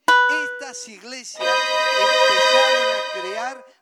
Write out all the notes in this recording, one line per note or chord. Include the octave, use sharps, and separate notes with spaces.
B4
C5 D#5 B5 D#6 G6 A#6